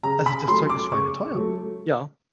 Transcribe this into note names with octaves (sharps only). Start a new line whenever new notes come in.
C#3 A#5
B5
F#3 A3 C6
D6
C#3 C#6
F#3 A3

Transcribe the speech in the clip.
Also das Zeug ist schweineteuer. Ja.